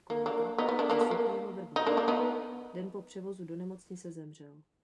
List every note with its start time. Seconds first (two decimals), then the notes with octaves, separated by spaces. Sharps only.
0.10 A#3
0.26 A#3 D4
0.58 B3 D#4
0.69 B3
0.79 A#3 D4
0.90 A#3 D4
1.01 B3
1.11 A#3
1.76 D#4
1.87 A#3 D4
1.97 A#3 D4
2.08 B3 D#4